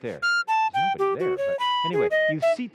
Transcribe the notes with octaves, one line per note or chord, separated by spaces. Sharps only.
F6
A5
G5
G4
F#4
C#5
B5
G#4
D#5
E5